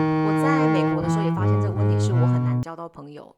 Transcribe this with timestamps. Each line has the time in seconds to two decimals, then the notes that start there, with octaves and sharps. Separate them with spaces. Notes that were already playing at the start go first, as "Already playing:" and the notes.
Already playing: D#3
1.03 E3
1.40 G#2
1.76 G#2
2.12 B2